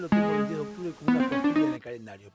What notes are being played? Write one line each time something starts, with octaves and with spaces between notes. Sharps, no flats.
G#3
B3
C4
C#4
D4
D#4